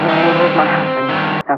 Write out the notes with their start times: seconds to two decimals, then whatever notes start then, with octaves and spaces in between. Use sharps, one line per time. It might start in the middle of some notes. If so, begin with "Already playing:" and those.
Already playing: G2 D#3
0.09 D#4
0.19 C4
1.09 G2 D#3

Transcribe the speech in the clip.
you, and neither is my husband. Now